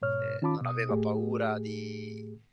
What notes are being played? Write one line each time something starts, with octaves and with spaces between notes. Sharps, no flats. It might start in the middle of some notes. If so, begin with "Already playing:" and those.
G#2 B2 C#5 F6
D#3 C#4 F4 A5 B5 D6
B2 D#6
A2 A3 G4 G#4